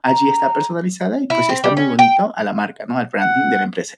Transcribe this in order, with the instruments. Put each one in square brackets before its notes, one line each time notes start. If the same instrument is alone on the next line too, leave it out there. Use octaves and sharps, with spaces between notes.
[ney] A#5
[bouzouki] E4
C4
G3
C#4
G5
[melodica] F#5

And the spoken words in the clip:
Allí está personalizada y pues está muy bonito a la marca, ¿no? Al branding de la empresa.